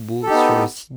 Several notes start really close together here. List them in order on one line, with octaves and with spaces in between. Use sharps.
A4 G4 D#4 B3